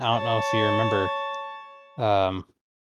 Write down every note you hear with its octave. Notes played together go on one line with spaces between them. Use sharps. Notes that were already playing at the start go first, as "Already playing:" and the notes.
C#5 A5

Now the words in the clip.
i don't know if you remember um